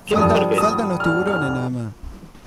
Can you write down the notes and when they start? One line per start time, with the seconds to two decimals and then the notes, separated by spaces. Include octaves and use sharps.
0.15 G2 F3 D#6
0.58 D#6
1.00 F6
1.27 F6